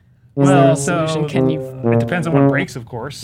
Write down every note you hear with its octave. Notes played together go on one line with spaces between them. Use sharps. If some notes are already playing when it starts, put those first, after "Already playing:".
C#3
C3
A#2
C#3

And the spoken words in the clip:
Is there a solution? so, can you? it depends on what breaks, of course.